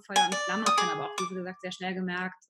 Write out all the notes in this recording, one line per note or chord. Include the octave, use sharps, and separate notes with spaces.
G#5
D5
D#6
G#4 D6
D6